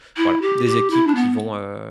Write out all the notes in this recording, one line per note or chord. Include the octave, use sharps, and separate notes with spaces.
E4
G4
G4
E4
D4
B3